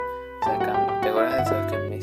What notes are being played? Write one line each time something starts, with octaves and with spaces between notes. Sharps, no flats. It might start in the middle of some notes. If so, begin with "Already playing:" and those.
Already playing: B4 B5
A5
A2 F#3 A3 G4 G5
F#4 F#5
G4 G5
G4 G5
F#4 F#5
E4 E5
E5
F#5
E4 E5
C#5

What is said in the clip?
O sea, ¿te acuerdas de eso que me